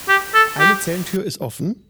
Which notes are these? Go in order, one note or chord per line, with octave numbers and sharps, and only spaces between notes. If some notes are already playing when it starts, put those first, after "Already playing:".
G4
A4
G4